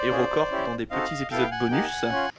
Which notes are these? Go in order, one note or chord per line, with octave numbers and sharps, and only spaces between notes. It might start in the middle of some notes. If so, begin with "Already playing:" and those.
Already playing: C5 D5
C#4 F4 G#4
C#4 E4 G4
C4 D#4 F#4 A4 D#5 F5
B3 E4 A4 F5 G5
F#5 G#5
G5
A#3 D#4 G4 F#5 G#5
C#4 F4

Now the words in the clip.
HeroCorp dans des petits épisodes bonus.